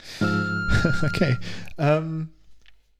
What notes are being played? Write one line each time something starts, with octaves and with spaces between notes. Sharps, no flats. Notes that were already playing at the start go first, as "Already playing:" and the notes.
G#2 F3 E6 F6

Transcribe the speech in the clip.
okay. Um,